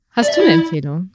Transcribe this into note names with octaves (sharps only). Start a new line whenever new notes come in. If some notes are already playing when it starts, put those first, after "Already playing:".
D5
E5
D5
E4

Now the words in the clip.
Hast du eine Empfehlung?